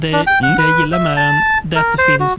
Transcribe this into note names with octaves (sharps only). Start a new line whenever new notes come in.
D4
G5
F#5
B4
E5
A5
A#4
C5
F#4